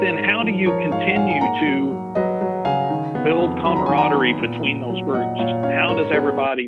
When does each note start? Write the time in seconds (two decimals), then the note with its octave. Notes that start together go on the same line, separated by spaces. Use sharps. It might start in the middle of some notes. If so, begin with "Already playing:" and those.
Already playing: G#2 A#4 C#5
0.17 G#2
0.42 F3
0.66 F3 A#4 C#5
0.91 G#2 C#5 F5
1.09 F#5
1.16 G#2 F5 G#5
1.30 G#5
1.41 A#3 F#5 A#5
1.67 F#3
1.91 F#3
2.15 F#3 B4 D#5
2.41 F#3
2.65 C#3 F5 G#5
2.90 D#3
3.15 B3
3.40 F2
3.65 F#3 B5
3.76 A#5
3.86 D#3 G#5
3.97 F#5 A#5
4.14 B3
4.40 A#2
4.64 A#2
4.89 F#3
5.13 A#2 D#5 F#5
5.39 A#2 C#5 F5
5.63 C#4 C#5 F5
5.89 G#2 A#4 C#5
6.13 B3 G#4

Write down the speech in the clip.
then how do you continue to build camaraderie between those groups? How does everybody